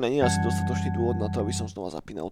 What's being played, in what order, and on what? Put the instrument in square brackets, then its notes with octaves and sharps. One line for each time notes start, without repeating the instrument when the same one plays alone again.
[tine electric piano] F#2 E3 G3 F#5 A5 G#6